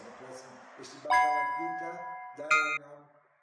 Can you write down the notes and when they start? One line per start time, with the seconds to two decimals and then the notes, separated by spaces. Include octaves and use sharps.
1.10 F#5 B5 G#6 C7
2.51 D#6 F6 C7 D7 D#7